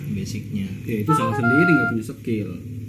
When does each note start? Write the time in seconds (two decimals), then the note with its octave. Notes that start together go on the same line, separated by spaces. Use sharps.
1.09 A4
1.20 C5
1.31 G#4
1.43 F5